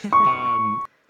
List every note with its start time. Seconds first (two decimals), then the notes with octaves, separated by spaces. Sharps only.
0.13 C#6